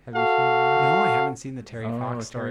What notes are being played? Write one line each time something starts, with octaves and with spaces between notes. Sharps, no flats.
F#4 A4 F5